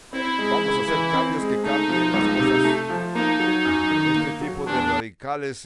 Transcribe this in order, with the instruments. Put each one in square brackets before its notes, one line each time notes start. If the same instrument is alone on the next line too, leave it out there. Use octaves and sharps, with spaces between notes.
[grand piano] C4 [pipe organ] E4
[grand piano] G#3
C#3
E3
C4
G#3
[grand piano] A3 [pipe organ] D#4
[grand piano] F3
C#2
C3
A3
F3
[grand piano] A#3 [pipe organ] D#4
[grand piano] F#3
F#2
D#3
A#3
F#3
[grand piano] E2 [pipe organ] D4